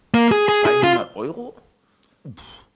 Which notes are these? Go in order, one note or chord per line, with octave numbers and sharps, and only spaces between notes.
A#3
G#4
G#4
G#4
F4